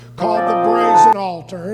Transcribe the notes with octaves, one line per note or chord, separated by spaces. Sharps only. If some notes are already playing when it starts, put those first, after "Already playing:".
F3 C5
C4 A#4 D5 G#5
D5 D#5 G5
F3 G#4
D#4 A4 F#5
B4 A5 A#5